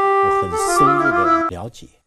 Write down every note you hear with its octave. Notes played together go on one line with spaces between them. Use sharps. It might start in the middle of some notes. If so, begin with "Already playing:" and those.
Already playing: G4
A4
G4
F4
G4 D6
F4 E6
E4
F6
F4 D6
E4 E6